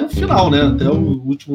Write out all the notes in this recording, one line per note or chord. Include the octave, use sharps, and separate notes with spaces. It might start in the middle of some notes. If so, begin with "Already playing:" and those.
D2 G2
D1 G1 A#2 F#3
F#2 A2 D#3
C#2 A#2 B3 C#4
D3 E3 F#3
F#2 C3 F#3 G3